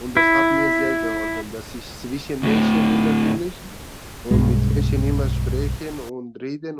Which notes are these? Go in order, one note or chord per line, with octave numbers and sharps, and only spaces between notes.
E4
D2 A2
B1 G2 B2 G#3